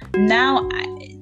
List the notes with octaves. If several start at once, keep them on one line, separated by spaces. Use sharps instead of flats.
F#4